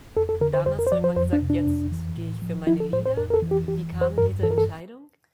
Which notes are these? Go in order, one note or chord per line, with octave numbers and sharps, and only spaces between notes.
F2 A4
A4
D3 A#4
C5
F2 C5
A#4
C5
F3 D5
C5
F2 C5
D4
C3
D4
F2
E3
A2
F3
F3 E4
A4
A2 C5
C5
F2 A#4
A#4
A4
E3
G4
E3 G4
F2
C5
G2 A#4
E3 A4
A#4
A4